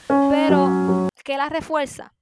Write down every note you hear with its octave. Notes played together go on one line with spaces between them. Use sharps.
C#4
F#3
F#3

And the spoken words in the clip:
pero que la refuerza.